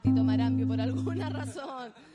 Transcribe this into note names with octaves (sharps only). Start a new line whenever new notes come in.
G#2 C4